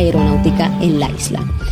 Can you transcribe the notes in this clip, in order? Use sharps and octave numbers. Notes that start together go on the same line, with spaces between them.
G3 A5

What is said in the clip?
aeronáutica en la isla.